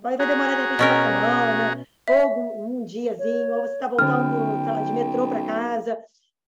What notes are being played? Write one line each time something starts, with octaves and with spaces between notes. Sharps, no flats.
F#4 G#4 A#5
B2 C#4 A#4
E5
C#5
B1 D3 C#4 G5 F6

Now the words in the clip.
Vai demorar, de repente, uma semana, ou um, um diazinho, ou você está voltando lá, de metrô para casa.